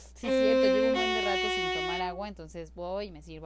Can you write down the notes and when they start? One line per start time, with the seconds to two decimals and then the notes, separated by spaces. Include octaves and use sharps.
0.24 C4
0.95 F#4